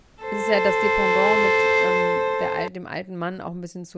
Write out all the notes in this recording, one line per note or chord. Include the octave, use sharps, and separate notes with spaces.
A4 C5